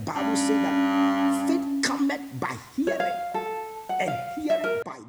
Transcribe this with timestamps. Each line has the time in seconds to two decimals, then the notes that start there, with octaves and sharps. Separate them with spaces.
0.15 G2 C#4
2.87 C#5
3.00 F5
3.34 A4
3.89 F#5
4.08 F5
4.50 E5
4.64 A#4